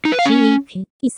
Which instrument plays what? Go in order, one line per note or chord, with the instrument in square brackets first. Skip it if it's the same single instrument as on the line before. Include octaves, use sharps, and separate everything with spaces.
[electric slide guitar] D#4
B4
F5
C#4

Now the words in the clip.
3.